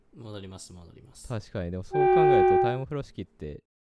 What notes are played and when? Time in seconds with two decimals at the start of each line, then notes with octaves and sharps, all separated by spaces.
1.94 F#4 G5